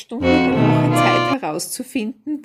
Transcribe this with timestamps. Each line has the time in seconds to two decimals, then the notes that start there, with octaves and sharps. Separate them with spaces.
0.21 F2 C4 F#4
0.52 B2 D#3 A3
0.91 F4 D5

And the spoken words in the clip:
Stunden in der Woche Zeit herauszufinden,